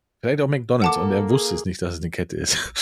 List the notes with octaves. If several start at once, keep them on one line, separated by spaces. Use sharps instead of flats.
A#3 A4 F#5 A5 D6
G#4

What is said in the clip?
Vielleicht auch McDonalds und er wusste es nicht, dass es eine Kette ist.